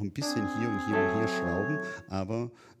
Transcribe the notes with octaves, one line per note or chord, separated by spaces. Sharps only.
C4 D4 G#4
F#3 A4 C#5 E5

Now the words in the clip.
ein bisschen hier und hier und hier schrauben, aber